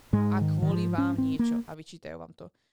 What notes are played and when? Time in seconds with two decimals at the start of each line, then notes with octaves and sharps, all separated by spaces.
0.13 G#2 G#3
0.41 D#3
0.62 D#3
0.69 F3
0.98 C#4
1.18 C4
1.39 A#3